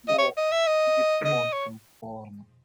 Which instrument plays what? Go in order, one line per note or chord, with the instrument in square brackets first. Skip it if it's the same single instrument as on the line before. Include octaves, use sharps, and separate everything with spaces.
[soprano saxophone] D#5
C#5
D#5
E5
D#5
D#5
C#5